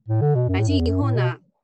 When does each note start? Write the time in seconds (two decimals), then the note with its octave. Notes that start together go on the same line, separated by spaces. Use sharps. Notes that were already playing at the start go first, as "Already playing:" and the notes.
0.08 A2
0.21 D3
0.35 B2
0.49 F#2
0.59 A2
0.69 F#2
0.79 E2
0.89 F#2
1.02 A2
1.15 B2